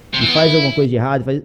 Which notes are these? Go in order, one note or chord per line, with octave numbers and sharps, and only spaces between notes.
C3
E3
B3
E4